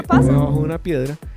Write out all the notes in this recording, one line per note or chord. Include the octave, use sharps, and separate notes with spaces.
C#2 C#3 C4